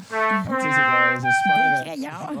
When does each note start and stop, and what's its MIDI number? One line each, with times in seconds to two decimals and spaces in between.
0.12 0.38 57
0.50 1.16 60
1.25 1.78 79